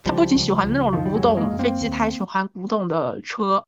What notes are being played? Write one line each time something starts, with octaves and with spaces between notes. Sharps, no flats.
C#2 F3 G3
C#2
C#2
F#2 D#3 F3
G3
F#3 G#3
F#2
G#3 A#3
F#2
A#3 C4
D#2